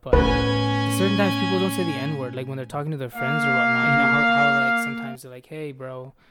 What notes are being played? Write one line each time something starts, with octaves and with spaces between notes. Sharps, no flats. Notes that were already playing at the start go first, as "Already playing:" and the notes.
E2 A2 C#4 B4 G#5
A#3 F5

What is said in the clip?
But certain times, people don't say the n word, like when they're talking to their friends or whatnot. You know Mhm. how how like sometimes they're like, "Hey, bro,"